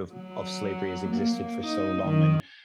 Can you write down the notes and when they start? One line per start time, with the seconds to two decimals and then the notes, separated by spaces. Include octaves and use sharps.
0.14 F#3
1.09 A#3
1.63 D#4
2.02 D#3